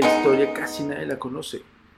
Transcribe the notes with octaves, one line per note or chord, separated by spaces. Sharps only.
G#3 B3 D#4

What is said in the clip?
historia casi nadie la conoce.